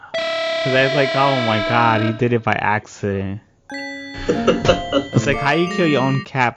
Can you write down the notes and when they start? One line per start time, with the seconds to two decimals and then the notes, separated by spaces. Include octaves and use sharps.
0.15 D#4 E5
3.70 C#4 G#5 G6 B6
4.34 C#3 A#3 B3
4.65 C5 E5 F5 G7
5.13 A2 A3 E4 C5
5.33 A4 D5 F5 D6 C7 C#7
5.67 F#3 G#3 A#6 F7